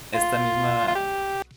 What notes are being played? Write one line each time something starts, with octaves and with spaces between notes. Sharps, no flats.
F4
F4
G4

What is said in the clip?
Esta misma